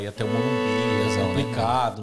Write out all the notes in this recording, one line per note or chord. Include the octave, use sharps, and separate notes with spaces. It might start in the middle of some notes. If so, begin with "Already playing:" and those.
B3 A4 C#5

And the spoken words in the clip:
ir até o Morumbi Lesão, era né? complicado.